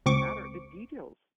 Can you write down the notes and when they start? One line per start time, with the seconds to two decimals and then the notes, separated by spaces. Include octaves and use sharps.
0.06 C#2 C4 C#6 D6